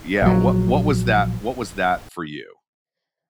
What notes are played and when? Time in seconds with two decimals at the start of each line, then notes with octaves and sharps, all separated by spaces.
0.22 A#1 F#3